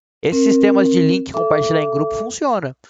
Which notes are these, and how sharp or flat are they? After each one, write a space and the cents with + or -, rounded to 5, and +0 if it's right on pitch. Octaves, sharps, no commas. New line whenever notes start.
C4 +30 A#4 +0
A4 +0 E5 +25 D6 -30